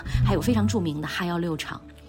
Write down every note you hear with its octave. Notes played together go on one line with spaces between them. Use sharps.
C#3
B2
G#3
G2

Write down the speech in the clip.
还有非常著名的哈幺六厂。